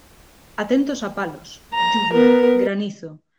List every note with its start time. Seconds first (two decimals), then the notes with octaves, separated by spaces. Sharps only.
1.74 A#5
2.13 B3 A#4